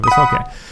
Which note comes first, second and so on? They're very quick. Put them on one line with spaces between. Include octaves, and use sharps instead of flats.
D#6 B5 F#5